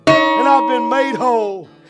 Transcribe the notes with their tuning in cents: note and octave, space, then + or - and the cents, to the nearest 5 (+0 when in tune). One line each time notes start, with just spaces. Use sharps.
D#4 +35 C#5 +0